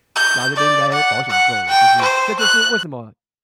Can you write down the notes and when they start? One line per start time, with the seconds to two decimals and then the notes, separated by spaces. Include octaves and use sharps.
0.16 G6
0.56 D5
0.92 F#5
1.30 F#5
1.68 G5
2.02 C5
2.40 F#6